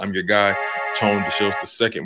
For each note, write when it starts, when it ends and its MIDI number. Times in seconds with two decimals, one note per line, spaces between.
0.48 1.62 68
0.48 1.62 73
0.48 1.62 75
0.48 1.62 77
0.48 1.62 81